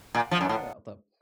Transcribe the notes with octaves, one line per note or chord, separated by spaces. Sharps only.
A#2
F3
F#2
A2